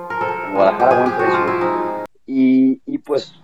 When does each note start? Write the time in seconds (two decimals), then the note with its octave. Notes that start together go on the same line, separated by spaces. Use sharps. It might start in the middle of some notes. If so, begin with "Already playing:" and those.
Already playing: F3 F4
0.10 A#4
0.21 C3 A4
0.55 F3 G#3
0.80 G4
0.91 C3 G#4
1.06 G4
1.19 F#4
1.26 F3 G#3
1.34 F4
1.47 E4
1.61 C3 D#4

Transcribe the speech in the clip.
en Guadalajara a buen precio, y, y pues...